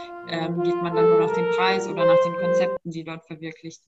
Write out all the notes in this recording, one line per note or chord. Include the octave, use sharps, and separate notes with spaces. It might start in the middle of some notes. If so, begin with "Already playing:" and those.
Already playing: F4
A#2 F3
F4
A#2 G3 A4
A#4
A#2 G3
C5
A#2 G3 C5